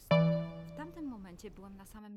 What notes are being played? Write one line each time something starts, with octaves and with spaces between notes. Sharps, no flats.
E3 D5